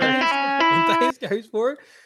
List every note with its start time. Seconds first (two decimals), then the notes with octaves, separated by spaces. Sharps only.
0.02 C4
0.21 E4
0.31 C#4
0.60 E4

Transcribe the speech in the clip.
Thayas go, when Thayas goes for it,